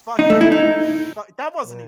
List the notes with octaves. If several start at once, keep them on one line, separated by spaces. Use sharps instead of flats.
D#4
A3
E4
D#4